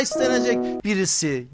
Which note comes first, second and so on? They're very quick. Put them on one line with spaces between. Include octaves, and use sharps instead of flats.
D#5 E4 F#4 B3